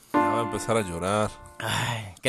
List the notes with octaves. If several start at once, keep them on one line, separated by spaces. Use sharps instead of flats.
D4 F4